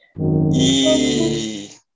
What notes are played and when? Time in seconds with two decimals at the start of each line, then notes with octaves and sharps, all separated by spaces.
0.17 G#1 F#2 D#3
0.83 D2 D3 D#4
1.17 E4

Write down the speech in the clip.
E,